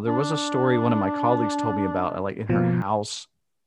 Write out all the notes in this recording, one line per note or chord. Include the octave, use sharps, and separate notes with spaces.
D4
B2 F3 A#3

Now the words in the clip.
There was a story one of my colleagues told me about, like in her house,